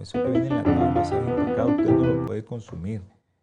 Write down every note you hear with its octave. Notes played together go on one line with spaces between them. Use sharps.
B3
C4
E4
D4
F2 D3 D4
F4
F4
G4
B3
D4
B3
C4
D4
E4
E2 C3 E3 G4
B4